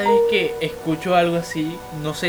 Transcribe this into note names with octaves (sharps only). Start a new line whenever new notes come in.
A#4 A#5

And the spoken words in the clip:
vez que escucho algo así, no sé,